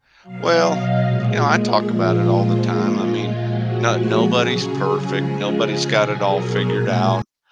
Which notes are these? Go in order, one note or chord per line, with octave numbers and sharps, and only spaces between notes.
B2 F#3 F5
D#5
A#2 G#3
G#4
A#2 F3 G#3 F4
A#2 G#3
A#2 F3 G#3 F#4
G#4
C#3 F#3
C#3 F3 G#3
B2 F#3 G#4
A#4
A#2 G#3 G#5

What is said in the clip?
Well, you know, I talk about it all the time. I mean, no, nobody's perfect. Nobody's got it all figured out.